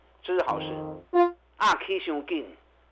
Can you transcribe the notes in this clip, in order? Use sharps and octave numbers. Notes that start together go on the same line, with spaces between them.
F2 D#3
F4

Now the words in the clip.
这是好事，啊起伤紧，